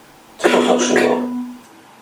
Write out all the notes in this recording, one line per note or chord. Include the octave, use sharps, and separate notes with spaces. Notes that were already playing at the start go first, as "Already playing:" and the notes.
B3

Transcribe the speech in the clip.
Co to znaczyło?